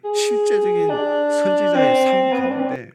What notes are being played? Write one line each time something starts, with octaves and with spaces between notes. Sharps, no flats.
G#4
D4
C4
B3
C4
D4
C4